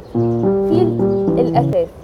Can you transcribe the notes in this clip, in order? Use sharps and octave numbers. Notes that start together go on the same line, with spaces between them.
A#2
G3
A#2
G3
E3
C#3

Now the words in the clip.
فيه. field الأثاث